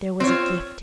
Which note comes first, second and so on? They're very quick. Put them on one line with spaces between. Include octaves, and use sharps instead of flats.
C4 C#5 F4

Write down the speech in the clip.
there was a gift